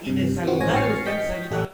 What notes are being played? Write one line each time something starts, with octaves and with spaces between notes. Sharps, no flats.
G2 C3
D#3 C4 F4 F#4
A1 G#2 C#5 G#5 A#6
C#6 F6 A6 C7 C#7
D#5 G5 G6 B6
A1 G4 A4 F#6